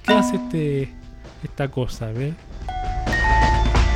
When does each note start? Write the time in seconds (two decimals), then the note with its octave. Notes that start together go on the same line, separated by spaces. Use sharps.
0.08 B3 D#5 B5
2.69 F#5
3.13 A#6
3.24 A5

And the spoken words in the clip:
¿Qué hace este, esta cosa? A ver.